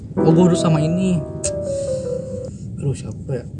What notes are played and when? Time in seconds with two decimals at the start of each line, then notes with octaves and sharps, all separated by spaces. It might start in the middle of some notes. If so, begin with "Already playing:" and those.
0.17 F#3 B3 E4 G4
0.38 E5
0.53 E5
0.59 D#5
0.81 D#5
1.44 D5
1.66 C#5
1.87 C5
2.05 B4
2.09 C5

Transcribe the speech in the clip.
Oh gue dulu sama ini. Aduh siapa ya?